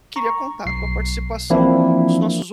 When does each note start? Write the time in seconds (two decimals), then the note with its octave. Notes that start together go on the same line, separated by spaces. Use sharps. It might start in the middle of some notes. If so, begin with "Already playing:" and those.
0.16 A#5 C#6
0.66 B1 C7
1.50 E3 F3 A#3 C4 D4 E4